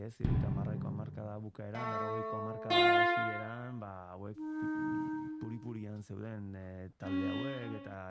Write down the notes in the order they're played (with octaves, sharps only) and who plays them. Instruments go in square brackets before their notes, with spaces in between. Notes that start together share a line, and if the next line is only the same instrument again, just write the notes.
[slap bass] F#2 B2 D3 G3
[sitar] A3
F4
[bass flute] D#4
[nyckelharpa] C#4